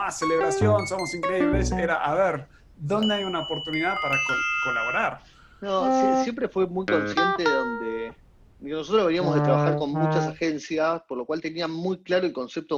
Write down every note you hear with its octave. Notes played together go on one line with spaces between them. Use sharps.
C#6
G4
G#2
C#7
C7
C#5
D4
B1
F#3
F#7
C7
D#6
E7
F6
C4
G#2
G4
A#4
D3
D#3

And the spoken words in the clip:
ah, celebración, somos increíbles. Era, a ver, ¿dónde hay una oportunidad para colaborar? No, siempre fue muy consciente de donde... Nosotros veníamos de trabajar con muchas agencias, por lo cual tenía muy claro el concepto